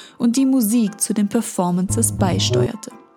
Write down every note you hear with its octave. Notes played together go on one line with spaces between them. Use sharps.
G#2
G#2 B2
G#2
B2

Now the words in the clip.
und die Musik zu den Performances beisteuerte.